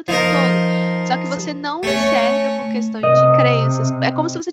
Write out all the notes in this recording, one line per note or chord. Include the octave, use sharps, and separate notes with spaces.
F3 D#4 A#4
A3 C#4
C3 D#5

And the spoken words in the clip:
o tempo todo. Só que você Sim. não enxerga por questões de crenças. É como se você